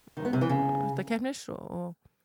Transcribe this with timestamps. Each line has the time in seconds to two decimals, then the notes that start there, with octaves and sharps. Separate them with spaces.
0.17 D#3
0.25 B3
0.33 C3
0.41 E3
0.49 C#3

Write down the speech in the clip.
og þetta keppnis og, og,